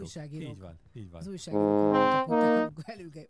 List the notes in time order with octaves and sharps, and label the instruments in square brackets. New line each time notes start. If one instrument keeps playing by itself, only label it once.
[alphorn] G#2
[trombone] C4
[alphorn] A#3 [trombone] D#4